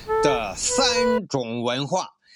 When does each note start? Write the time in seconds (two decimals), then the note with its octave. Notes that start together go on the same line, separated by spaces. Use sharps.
0.08 A4
0.66 B4
0.95 B4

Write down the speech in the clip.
的三种文化，